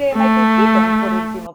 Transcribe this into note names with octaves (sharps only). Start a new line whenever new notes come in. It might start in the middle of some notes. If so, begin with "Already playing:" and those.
A3